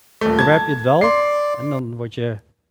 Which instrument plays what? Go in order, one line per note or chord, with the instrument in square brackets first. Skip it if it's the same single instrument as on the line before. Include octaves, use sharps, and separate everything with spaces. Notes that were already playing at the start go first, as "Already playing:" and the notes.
[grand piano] D#1 A3
A5 G#6
[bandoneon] D5 [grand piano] C6 C7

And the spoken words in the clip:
Verwerp je het wel en dan word je